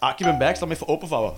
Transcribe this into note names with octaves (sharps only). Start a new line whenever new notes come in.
D2 F#5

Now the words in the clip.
Ah, ik heb een bij, ik zal hem even openvouwen.